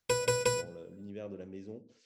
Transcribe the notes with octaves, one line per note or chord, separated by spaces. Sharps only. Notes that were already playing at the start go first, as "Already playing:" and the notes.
B4
B4
B4